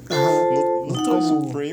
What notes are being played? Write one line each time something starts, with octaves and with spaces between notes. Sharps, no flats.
F4 A4 C5 A5
D#4 F#5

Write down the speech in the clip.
Ajá. No, no trae Como, Supreme.